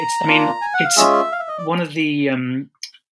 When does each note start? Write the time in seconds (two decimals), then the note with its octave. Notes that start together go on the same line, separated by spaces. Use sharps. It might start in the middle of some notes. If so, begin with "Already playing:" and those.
Already playing: A#5
0.27 A#3 D4 F4
0.61 G#5
0.74 F#5
0.84 F5
0.96 G#3 C#4 F4 G#4 E5
1.32 F5
1.40 E5
1.48 D#5
1.58 D5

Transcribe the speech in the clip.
It's I mean, it's one of the um,